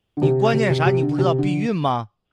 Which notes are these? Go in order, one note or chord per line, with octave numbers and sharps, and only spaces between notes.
D3
C3
C3
C3
C3
D3
C3
D3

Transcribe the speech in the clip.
你关键啥？你不知道避孕吗？